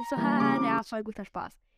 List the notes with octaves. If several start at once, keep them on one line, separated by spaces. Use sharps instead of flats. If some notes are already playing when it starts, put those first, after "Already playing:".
Already playing: A#5
E3 G3 A#3
C#3 D6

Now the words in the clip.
Ich so, ha, ja, voll guter Spaß.